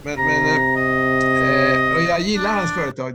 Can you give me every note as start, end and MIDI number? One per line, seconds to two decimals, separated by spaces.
0.18 2.15 48
0.18 0.75 82
0.76 2.22 75
2.36 2.89 62